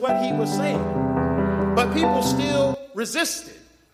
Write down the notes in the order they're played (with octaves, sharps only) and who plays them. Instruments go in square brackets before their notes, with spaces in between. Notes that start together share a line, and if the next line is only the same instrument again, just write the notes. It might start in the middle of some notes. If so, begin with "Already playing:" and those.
Already playing: [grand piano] B3
G3 E5 G5
D3
G3
E2
C3
E2
G3
G3
G3
B3 F5 A5
C3
C3